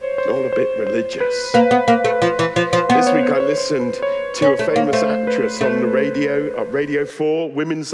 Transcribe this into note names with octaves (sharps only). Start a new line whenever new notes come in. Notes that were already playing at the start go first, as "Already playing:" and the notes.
Already playing: C5 C#5
C5
C5
C5
B4
A#3 B4
B3
A#3
A3
F3
E3
F3
F3
B3 C5
C#5
C5
C#5
C5
B4
C#5
C#4
A3
A#3
A3 C5
B4
A3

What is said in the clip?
all a bit religious. This week I listened to a famous actress on the radio, uh, Radio 4, Women's